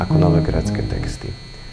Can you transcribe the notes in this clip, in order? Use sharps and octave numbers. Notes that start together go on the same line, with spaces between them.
D#3
A#1
G#2
G#1
D#1